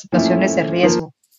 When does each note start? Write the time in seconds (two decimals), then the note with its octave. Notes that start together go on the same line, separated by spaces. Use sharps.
0.12 A#2 F3 A3 C#4 E4
0.83 F3 A#3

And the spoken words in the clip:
situaciones de riesgo,